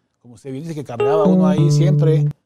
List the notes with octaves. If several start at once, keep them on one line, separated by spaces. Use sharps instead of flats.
G#4
F#3
D3